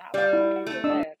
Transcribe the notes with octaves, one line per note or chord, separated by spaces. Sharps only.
G3 D5 F5
E4
A3
D4 D#5 E6